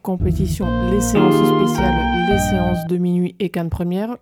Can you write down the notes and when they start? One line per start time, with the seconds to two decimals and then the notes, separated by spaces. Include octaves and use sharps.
0.20 G1 D#2 E3
0.62 A#1 A#3 C5
1.15 D#3 D#4 F4 G4 G#4 C6
1.78 B1 G5 A#5
2.31 A#1 G2 D#5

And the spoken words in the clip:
compétition, les séances spéciales, les séances de minuit et Cannes Première?